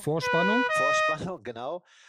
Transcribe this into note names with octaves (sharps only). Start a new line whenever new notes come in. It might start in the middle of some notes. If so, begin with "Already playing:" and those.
B4
D#5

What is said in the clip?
Vorspannung? Vorspannung, genau.